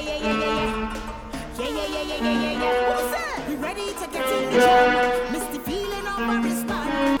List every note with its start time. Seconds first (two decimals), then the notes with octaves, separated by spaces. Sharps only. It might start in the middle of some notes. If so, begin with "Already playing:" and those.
0.22 A3
2.21 A#3
2.54 B3
4.19 C4
4.52 B3
6.18 A#3
6.84 C#4 D#4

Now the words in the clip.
yeah, yeah, yeah, yeah. Yeah, yeah, yeah, yeah, yeah, yeah, yeah. What was that? We ready to get in the jam. Miss the feeling of a wristband.